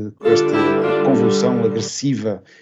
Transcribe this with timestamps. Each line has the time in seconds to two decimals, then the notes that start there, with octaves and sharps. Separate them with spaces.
0.24 D3 G3 D4 F4 A4
0.53 E4 G4
0.83 D4 F4